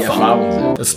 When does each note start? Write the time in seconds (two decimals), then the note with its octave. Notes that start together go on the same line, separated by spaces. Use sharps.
0.12 G3 A#3 D4 E4
0.58 C3 D4 E4